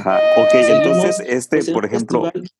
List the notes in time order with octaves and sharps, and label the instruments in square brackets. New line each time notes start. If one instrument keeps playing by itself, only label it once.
[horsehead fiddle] D#5